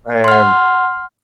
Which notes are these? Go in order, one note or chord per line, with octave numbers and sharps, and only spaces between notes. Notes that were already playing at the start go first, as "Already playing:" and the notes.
F#5 C6 F6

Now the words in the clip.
É